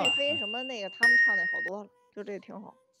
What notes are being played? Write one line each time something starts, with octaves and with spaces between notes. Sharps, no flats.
F7
A#6